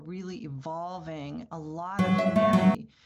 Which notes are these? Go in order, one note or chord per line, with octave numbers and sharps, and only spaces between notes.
F#3
E5
A3
F#3